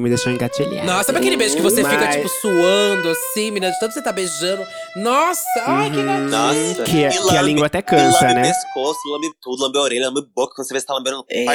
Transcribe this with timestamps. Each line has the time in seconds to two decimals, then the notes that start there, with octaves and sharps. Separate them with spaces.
0.10 B4
0.30 C5
0.49 C#5
0.69 D5
0.87 B4
1.21 C5
1.27 B4
1.65 C5
2.42 B4
3.21 C5
3.41 C5
3.60 F#5
3.78 E5
5.44 F#5
5.53 F5
5.92 D#5
6.31 E5
7.86 F#5
8.63 G5
8.83 B5
9.02 C6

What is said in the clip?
Me deixou engatilhado. Nossa, sabe aquele beijo que você fica, Mas- tipo, suando, assim, menina? De tanto que você tá beijando. Nossa, ai, que gatinho. Nossa. Que, é- E que a lambe- língua até cansa, lambe né? pescoço, lambe tudo, lambe a orelha, lambe boca, quando você vê se tá lambendo É.